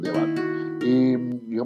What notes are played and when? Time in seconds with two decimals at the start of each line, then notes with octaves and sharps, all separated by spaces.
0.05 D#4
0.14 D#3 A#3 E4
0.36 F#4
0.81 A#4